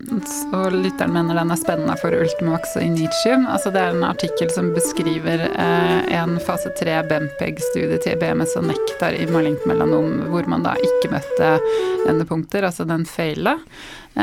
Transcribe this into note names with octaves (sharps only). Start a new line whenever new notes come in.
C#4
D4
C#4
D4
E4
E5
D5
C#5
A4
B4
D5
E5
E5
D5
C#5
A4
B4
C#5
D5
A4
B4
A4
B4
D4
E4
E4
G4
G4
F#4
F#4
F#4
E4
C#5
D5
C#5
D5
C#5
D5
C#5
D5
C#5
B4
G4
A4
C#5
C#5
C#5
A4
B4
A4
B4
D5
C#5
D4
C#4
D4
B4
C#5
C#5
B4
A4
F#4
A4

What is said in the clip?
Og lytteren mener den er spennende for Ultimax og Initium. Altså det er en artikkel som beskriver en fase 3 Bempeg-studie til BMS og Nektar i malignt melanom, hvor man da ikke møtte endepunkter, altså den feila.